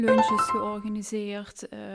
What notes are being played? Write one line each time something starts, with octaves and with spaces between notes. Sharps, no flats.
C5
A5
C6
E6
C6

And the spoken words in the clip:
lunches georganiseerd,